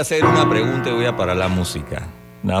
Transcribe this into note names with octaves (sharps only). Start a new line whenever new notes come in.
B1 F3 D#4 C#6